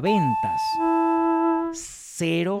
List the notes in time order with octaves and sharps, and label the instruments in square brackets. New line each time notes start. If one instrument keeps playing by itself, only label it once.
[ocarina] A5
[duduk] E4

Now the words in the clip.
ventas, cero